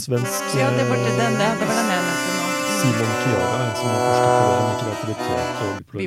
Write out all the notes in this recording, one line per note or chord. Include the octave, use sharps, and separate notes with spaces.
G3 D4
C#4
C4
C#4
G#3
G3
F#3 C4 D4
C3
C4
C#4
B2 C4 D4
D4 E4
B2 D4 E4
D4
D#4
E4
B2 D#4 F4
D4 E4
C4 D4